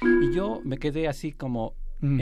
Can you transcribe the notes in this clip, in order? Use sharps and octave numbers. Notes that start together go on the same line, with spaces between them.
B3 D#4 F4 G#6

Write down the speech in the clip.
Y yo me quedé así como, Mm.